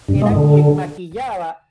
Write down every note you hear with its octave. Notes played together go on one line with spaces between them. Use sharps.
G2
C3
G#3
A2
D3